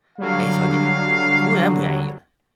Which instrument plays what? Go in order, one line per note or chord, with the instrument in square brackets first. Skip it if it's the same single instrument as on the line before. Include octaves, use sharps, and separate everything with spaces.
[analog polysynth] D3 F#3 G3 [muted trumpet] F5